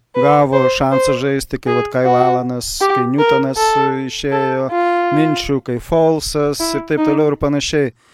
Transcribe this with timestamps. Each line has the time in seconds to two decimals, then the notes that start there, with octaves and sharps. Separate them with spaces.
0.15 B4
0.53 C5
0.92 C5
1.67 G#4
2.05 F#4
2.81 G4
3.19 A#4
3.57 A4
4.32 A4
4.71 F4
6.60 E4
6.97 D#4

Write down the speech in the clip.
gavo šansą žaisti, kai vat Kyle Alanas, kai Newtonas e, išėjo, Minčių, kai Folsas ir taip toliau ir panašiai.